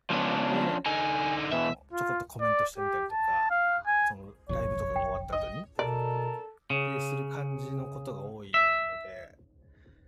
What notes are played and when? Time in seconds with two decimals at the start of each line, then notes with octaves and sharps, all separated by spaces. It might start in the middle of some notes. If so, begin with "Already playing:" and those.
0.10 C#2 F3 B3 C#4 D4
0.86 D3 D#4 G#5
1.53 B2 E3 E5
1.93 F4
2.41 D5
2.78 G4
3.12 A5
3.51 F5
3.87 G#5
4.49 F#1 B1 F2 C#5
4.96 G5
5.33 D#5
5.79 B2 A4 A#4 D5 A5
6.70 C#3
8.54 E5